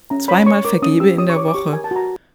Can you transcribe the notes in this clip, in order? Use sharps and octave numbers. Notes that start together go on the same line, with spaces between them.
C#4 A#5
C#5 B5
C#5 C#6
A#4 D6
C#4 D#6
G4 E6
C#5 D#6
C#6
C#5 D6
D6
G4 C#6
A#4 G#5
A5
F#4 A#5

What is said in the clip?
zweimal vergebe in der Woche.